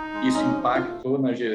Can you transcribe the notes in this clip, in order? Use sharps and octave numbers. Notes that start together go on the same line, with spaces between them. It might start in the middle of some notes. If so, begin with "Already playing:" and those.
Already playing: D#4
G#3
C#4 D#4
F3
A3 F4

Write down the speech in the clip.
isso impactou na,